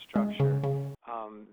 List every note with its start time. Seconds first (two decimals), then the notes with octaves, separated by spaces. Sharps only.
0.16 G#3
0.40 C#3
0.63 C#3